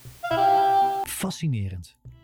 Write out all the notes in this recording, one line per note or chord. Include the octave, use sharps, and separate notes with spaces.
F5
E4
G4